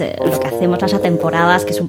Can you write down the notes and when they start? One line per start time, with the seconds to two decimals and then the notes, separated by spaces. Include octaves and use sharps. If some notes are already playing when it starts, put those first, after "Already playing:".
0.19 C3
0.51 A#2
0.82 G#2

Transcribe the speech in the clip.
eh, lo que hacemos las temporadas, que es un